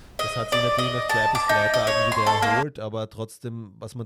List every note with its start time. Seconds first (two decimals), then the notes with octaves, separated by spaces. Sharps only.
0.19 D#5
0.52 D5
0.78 D#5
1.09 A5
1.35 D6
1.49 D#4
1.74 D#5
1.87 C#5
2.12 C6
2.26 A4
2.42 A#3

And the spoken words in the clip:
Das hat sich natürlich nach zwei bis drei Tagen wieder erholt, aber trotzdem, was man